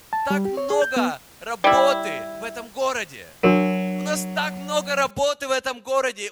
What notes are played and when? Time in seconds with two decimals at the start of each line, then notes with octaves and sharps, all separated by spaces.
0.13 A5
0.31 G3
0.45 G4
0.57 C#5
0.70 G#4
0.82 G6
0.97 B3
1.64 G3 E4
3.44 F#3 D4 F#4 A#4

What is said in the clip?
так много работы в этом городе. У нас так много работы в этом городе.